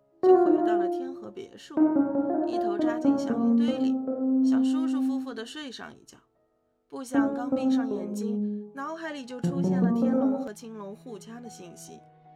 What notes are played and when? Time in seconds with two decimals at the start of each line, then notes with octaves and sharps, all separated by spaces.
0.23 F#4
0.35 F4
0.46 D#4
0.58 F4
1.77 D#4
1.96 C#4
2.15 C#4
2.30 F4
2.34 D#4
2.53 F4
2.79 D#4
3.05 C#4
3.30 A#3
3.68 C4
4.08 C4
7.14 C#4
7.52 C4
7.91 G#3
9.44 F3
9.64 F#3
9.82 A#3
10.02 C4
10.13 C4
10.21 C#4